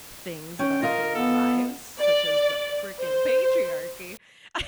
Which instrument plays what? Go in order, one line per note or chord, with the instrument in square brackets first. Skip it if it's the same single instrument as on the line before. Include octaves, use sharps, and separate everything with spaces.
[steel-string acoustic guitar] C#4 [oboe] G5
[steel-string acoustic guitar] F4 D#5 F5 [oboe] A#4
[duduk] B3 [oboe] A4
[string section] D5
C5